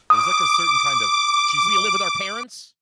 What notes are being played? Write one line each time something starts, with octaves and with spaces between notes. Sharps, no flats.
D6 D#6